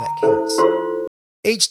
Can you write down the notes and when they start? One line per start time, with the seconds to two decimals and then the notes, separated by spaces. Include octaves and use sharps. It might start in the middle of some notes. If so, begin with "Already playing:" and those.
Already playing: A#5
0.23 E4 A4 C5
0.58 F4 A4 C5 C6